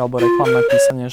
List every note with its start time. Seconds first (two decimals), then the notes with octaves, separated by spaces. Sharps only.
0.19 F4
0.44 A#4
0.69 C#5